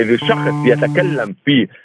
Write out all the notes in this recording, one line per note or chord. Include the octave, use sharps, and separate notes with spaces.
D3